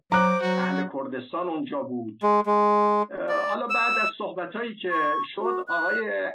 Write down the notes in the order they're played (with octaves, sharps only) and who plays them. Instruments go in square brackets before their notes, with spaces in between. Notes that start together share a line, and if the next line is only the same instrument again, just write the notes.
[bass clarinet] F#3 [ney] C5 [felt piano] A#5 F#6 [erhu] D6
[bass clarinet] F#3 [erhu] F#4
[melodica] G#3
G#3
D5
E6
[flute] C#6
F#4
F#6